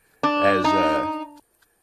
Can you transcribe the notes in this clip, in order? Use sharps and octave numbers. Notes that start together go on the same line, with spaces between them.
D4
D#4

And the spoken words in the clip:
as a